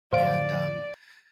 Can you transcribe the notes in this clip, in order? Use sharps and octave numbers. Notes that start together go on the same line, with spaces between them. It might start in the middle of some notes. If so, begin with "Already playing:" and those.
A2 D3 F3 C5 D5 F5 D7